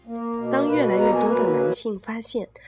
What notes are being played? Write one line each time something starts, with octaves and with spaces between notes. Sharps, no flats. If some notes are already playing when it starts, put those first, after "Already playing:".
A#3
B2
B2 B4
B4
A#3 A#5
G#5
F#3 B4